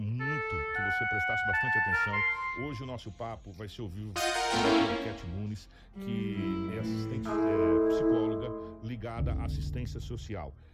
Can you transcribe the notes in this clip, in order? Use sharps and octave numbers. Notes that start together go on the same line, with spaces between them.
A4
F#5
A5
A#4
C6
F4 D#5 F#5 G6 D#7
A#4 F#5
A3 B3 F4 A#4 G5
A#3 C#4 E4
G3
F#2 E4
A2 E3
A2 G#3 E4
F1 C2 D3